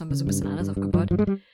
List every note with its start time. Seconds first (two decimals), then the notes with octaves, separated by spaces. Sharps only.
0.10 C#3
0.27 G2
0.44 G2
0.60 G2
0.77 G2
0.93 G2 F3
1.11 G2 F3
1.19 G#3
1.27 G3